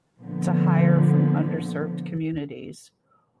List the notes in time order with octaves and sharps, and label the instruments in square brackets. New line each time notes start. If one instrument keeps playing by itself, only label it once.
[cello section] A#2 D3 F3 A3 B3